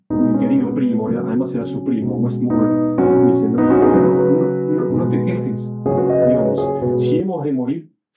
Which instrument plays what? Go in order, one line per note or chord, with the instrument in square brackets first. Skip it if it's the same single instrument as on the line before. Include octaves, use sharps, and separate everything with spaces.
[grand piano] B2 G#3 B3 D#4
C#4
B3
C#3 F#3
C#4
B2 G#3
B3 D#4
B2 F#3 C#4 F#4
B3 D#4
C#4 F#4
D#4 G#4
C#3 F#3 F#4 B4
B2 G#3
C#3 F#3 G#4 C#5
F#4 B4
B4 D#5
B4 D#5
G#4 C#5
G#4 C#5
B2 G#3 F#4 B4